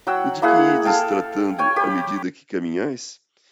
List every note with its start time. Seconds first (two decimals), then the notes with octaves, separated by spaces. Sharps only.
0.07 F#3 F#5 G5 E6
0.42 A#3 E4 G#4 F#5
0.85 A4 F5 G5
1.58 C#5 G5 G#5
1.76 G4 B5